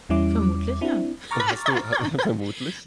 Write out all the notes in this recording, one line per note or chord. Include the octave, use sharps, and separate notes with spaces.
E2 G3 C#4 E4 D6
C4 D4 E4
A#5 C#6 D6 F6 A6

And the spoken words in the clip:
Vermutlich, ja. Und hast du vermutlich.